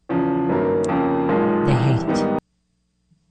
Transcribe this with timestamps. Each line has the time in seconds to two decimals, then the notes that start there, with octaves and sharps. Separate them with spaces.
0.09 E2 C#3 F3
0.49 G1 F#2 D#3 F#3 A#3
0.89 F2 C#3 F3 A#3
1.29 B1 A#2 F3 G#3
1.68 C2 C3 E3
2.08 G#2 D#3 G3 B3 D#4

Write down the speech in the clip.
they hate it.